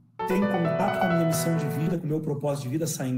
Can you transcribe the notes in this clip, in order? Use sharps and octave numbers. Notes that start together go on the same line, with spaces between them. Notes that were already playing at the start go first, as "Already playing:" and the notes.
F#3 A4
B4
B2 D5
F#5
B2 E5
B2 F#5
E5
F#5
F#3 E5
B2 E5
A3